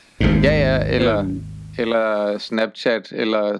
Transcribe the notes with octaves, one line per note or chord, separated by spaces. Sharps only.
G#1 D#2 G#2